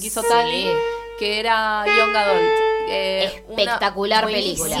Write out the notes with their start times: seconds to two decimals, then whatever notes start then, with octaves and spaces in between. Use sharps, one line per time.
0.23 A#4
0.64 A#4
1.86 G#4
2.27 A4